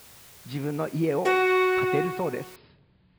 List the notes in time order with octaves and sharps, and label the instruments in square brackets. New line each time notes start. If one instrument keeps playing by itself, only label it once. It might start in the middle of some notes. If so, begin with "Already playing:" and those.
[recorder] F#4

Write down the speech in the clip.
自分の家を建てるそうです。